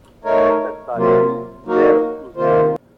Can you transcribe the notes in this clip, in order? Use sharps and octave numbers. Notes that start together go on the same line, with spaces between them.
A3 D#4 A#4 C#5
C3 F#3 A#3 F4
F#3 A#3 D#4 F#4 A#4
C3 D#3 A#3 F4 C5